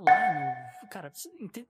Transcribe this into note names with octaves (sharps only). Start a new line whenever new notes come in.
F#5 A6